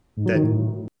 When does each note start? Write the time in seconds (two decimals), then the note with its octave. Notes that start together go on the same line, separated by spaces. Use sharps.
0.17 G#2
0.26 F#3
0.35 D#3
0.44 A2